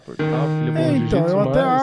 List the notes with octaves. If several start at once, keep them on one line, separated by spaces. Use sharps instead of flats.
D#3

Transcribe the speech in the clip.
por tal, porque ele é bom É, então, eu até mas...